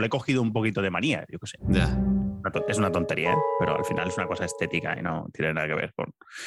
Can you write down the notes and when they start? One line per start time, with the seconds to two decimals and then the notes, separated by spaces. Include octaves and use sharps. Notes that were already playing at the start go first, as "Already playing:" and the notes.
1.60 B1 F2 G#2 C3 G3
2.55 G#4 D5 D#5
3.24 A4 A#4 C#5 G#5 B5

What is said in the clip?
Le he cogido un poquito de manía, yo qué sé. Ya. Es una tontería, ¿eh? pero al final es una cosa estética y no tiene nada que ver